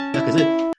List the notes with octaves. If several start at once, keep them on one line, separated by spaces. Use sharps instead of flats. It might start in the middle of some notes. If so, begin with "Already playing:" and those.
Already playing: C#4 A5
E4
E4